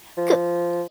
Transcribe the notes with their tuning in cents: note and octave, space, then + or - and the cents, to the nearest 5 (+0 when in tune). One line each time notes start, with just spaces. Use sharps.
F3 -10